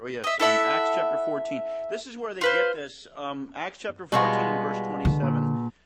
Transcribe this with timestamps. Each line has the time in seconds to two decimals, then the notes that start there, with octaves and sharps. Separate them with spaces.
0.24 D#5 E5
0.40 E4 A4 E5 F#5
2.41 F4 B4 C5
4.12 B2 G3 G#3 B3 F4
5.05 D3
5.22 A#2